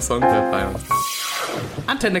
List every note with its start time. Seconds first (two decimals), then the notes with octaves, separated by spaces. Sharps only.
0.22 C4 F4 G5 G#5
0.91 C#6